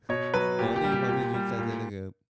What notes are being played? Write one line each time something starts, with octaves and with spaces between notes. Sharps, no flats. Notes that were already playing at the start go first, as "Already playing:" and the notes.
B2 C#5
F#3 B4
A#2 G4
G4
G3
G4
A#2 G4
G3
A#2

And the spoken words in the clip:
然后另一方面，就是站在那个